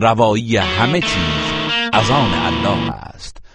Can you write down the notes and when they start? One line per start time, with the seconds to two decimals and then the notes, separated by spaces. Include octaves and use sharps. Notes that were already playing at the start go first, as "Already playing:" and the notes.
0.62 F#3
1.03 D#3 A3
1.69 A#3
1.94 A#2 E3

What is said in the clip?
روایی همه چیز از آن الله است.